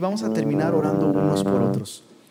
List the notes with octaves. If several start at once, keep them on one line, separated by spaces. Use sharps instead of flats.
A3
A2
E4
G2 C3
F#3
G2
A3
G2 D#3
G3
G2
C3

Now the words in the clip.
vamos a terminar orando unos por otros?